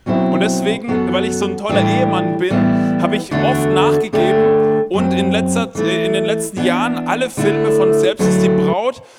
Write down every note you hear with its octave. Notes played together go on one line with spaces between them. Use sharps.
B2 F#3 C4 E4
F#2 F#3 B3 F#4 A4
A2 E3 G3 D4 G4
A2 E3 G3 B3 E4
E2 D3 A3 D4 F#4
D3 A3 D4 G4
F#2 F#3 C4
E3 A3 E4
E3 B3 D4
D3 A3 E4
D3 F#3 A3 E4